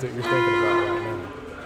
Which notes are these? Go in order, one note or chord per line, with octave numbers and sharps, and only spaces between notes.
F4 B4